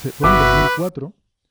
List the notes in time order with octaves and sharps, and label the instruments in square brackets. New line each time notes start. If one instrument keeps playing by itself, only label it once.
[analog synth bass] G1 [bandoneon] F#4 E5 [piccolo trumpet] B4 [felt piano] D6